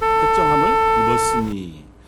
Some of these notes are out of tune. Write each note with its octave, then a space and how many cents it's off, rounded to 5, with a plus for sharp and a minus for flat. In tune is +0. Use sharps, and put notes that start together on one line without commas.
A4 +20